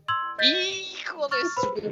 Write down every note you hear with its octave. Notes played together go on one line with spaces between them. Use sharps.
C6 E6 G#6 F#7
D#5 G6 A6 B6
E7
C#6 F6 A6
B4 C5 B5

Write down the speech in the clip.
Hijo de su.